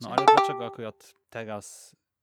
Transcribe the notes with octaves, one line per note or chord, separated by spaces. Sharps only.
G4
A4
G4